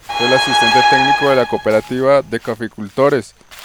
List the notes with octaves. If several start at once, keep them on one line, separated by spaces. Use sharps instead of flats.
G#5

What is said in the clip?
Soy el asistente técnico de la cooperativa de caficultores.